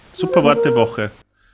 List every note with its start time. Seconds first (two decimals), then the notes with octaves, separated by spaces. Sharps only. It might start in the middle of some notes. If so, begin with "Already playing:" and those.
0.19 F#4
0.31 C5
0.42 A#3
0.54 A#4